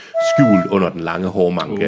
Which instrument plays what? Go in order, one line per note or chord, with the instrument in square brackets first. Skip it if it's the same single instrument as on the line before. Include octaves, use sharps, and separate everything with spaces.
[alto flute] E5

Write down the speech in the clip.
skjult under den lange hårmanke.